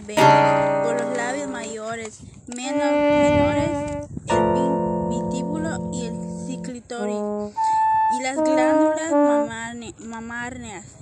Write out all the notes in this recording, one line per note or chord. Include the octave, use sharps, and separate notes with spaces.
C#3 G3 D4 D#4
D4
F3 A3 B4 D5 A#5
G#3
A5
D#4
D4